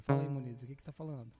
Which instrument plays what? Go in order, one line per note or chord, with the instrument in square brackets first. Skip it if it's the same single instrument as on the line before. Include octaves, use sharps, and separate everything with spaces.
[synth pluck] C#3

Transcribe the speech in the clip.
Fala aí, Moniz, do que, que você está falando?